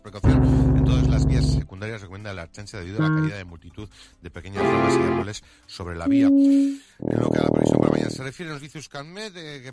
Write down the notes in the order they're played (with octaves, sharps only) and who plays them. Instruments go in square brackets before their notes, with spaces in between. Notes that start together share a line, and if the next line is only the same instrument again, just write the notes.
[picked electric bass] A1 D2 B2 C4
[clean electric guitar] D#3
[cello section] C3 A3 E4 F4 G4 G#4
[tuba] C#4
D#1